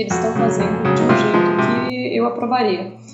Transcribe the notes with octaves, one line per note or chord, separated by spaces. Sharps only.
F2 F#4
C#3 F#3
F2
C#3 F#3
D#4
C3 F4
F3 G#3
C3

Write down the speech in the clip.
eles estão fazendo de um jeito que eu aprovaria.